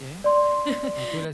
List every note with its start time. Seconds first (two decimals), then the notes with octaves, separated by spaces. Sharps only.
0.24 D5 C6